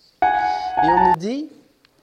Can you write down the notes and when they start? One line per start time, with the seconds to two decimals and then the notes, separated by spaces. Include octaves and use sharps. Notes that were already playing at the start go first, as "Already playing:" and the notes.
0.22 F#5 G#5
0.77 F#5 G#5
0.88 A#5
0.97 A5